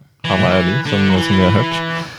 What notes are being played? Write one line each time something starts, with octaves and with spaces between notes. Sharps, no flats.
E3
D3
F#3
E3